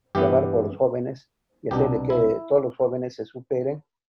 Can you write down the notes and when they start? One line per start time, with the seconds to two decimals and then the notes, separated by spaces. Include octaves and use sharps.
0.15 G2 E3 B3 G4
1.71 C2 B2 B3 D4 G4
2.10 E4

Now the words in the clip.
trabajar por los jóvenes y hacer de que todos los jóvenes se superen